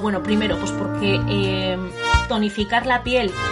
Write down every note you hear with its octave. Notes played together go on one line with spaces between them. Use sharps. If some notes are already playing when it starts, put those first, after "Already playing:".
D#4
G2 D4
A2
A#2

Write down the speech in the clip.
Bueno, primero, pues porque em, tonificar la piel